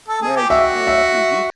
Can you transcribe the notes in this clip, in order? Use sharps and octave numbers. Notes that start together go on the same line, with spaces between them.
A4
G#4
G4
F#4 E5
E5